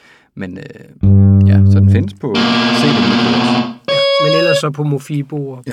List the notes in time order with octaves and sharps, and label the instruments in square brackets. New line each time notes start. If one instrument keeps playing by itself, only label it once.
[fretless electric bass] G2
[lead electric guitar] B2 A#3
C#5